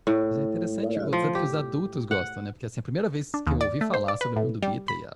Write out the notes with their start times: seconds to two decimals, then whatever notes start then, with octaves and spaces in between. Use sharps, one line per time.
0.07 A2
1.13 F3
1.35 G4
2.11 F#5
3.34 D4
3.47 D#2
3.61 D5
3.81 A3
3.94 C5
4.08 D5
4.21 B4
4.36 A2
4.63 G3
4.88 B5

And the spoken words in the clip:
é interessante o tanto que os adultos gostam, né? Porque assim, a primeira vez que eu ouvi falar sobre o Mundo Bita e a